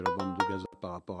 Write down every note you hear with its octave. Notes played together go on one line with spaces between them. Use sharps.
B4
C4
A#4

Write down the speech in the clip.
la bande de Gaza par rapport